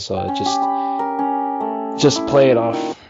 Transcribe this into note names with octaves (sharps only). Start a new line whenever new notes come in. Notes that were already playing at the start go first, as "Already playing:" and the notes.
G5
C#4
G4
B5
A#4
C#4
A3
D6
E4
A#2
D#3